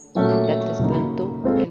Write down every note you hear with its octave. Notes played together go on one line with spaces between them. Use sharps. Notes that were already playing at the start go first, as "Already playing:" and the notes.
A#2 F#3 A3 C#4
C#3 F#3 A#3 D#4
G#3 C4 F4 A4